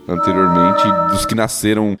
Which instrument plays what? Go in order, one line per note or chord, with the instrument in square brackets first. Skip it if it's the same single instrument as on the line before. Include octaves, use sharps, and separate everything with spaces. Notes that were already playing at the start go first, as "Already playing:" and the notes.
[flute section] D#4 D5 E6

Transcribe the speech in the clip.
anteriormente. Dos que nasceram